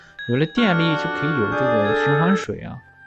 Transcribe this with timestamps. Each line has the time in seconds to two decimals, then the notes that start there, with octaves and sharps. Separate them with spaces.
0.19 G#6
0.58 F2 D4 F#4 F6
1.52 G#4 D5 G6
1.85 A4 G#6